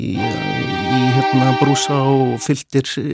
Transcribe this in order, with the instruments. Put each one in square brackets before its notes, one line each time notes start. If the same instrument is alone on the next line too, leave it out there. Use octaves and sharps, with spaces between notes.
[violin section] D#4 G4 G5